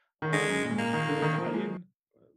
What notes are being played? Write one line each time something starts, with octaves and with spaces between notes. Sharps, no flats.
D#3
D3 G#3
F#2
A#2
G#2
A#2 A#3
D#3
D3
D3
D#3
F3
A#3
G#3